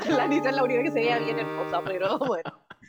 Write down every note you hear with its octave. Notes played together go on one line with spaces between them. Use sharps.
D3 D4 G#4
D#3 G4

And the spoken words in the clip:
La Nitra es la única que se veía bien hermosa, pero bueno.